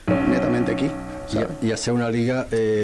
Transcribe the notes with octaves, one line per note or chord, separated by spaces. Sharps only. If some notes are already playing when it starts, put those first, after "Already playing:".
B1 C#4